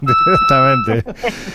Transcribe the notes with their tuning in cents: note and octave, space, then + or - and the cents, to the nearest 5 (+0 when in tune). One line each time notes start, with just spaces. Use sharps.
E6 +0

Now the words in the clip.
directamente.